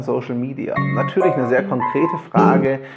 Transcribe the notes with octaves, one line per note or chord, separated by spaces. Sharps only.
C#3 F#3 C#6 A#6 C7
C5 C#5 D#5 F#5 C6 C#6
G3
A5 B5 C6
F3 F#3 G#3 D4 G4 A4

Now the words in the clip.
Social Media? Natürlich eine sehr konkrete Frage.